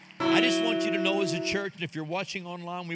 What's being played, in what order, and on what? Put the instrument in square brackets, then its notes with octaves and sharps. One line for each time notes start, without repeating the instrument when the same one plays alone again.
[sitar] F#3 E4